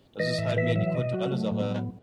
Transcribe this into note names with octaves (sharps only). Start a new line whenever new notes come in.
E3 D#5
A2 E5
E3 E5
F#3 E5
B2 D#5
F#3 F#4
F#3 A3
A2
B3
F#3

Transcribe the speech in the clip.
Das ist halt mehr die kulturelle Sache,